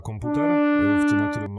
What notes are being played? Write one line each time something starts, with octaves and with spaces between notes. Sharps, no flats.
D4